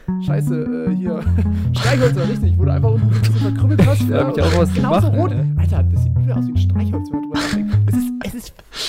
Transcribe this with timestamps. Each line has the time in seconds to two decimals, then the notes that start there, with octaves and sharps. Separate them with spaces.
0.08 F#3
0.28 D3
0.47 B3
0.66 B3
0.87 F#3
1.07 A3
1.26 F2
1.45 G#3
1.65 B2
1.85 B2
2.04 C#3
2.24 G#3
2.43 F2
2.63 C#3
2.83 A2
3.02 A2
3.22 A2
3.41 C#4
3.61 G#2
3.81 G#2
4.00 B3
4.20 D4
4.40 F2
4.59 F#3
4.79 G#3
4.99 G#2
5.18 D4
5.37 D3
5.57 F2
5.77 F2
5.96 B2
6.16 B2
6.36 B3
6.55 F#2
6.75 G#3
6.94 D4
7.14 D4
7.34 D4
7.53 G#3
7.73 G#2
7.93 B3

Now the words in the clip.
Scheiße, äh, hier. Streichhölzer, richtig, wo du einfach unten so ein bisschen verkrümmelt hast. frag mich auch, was genauso machen, rot. ey. Alter, das sieht übel aus wie ein Streichholz, wenn man drüber nachdenkt. Es ist, es ist,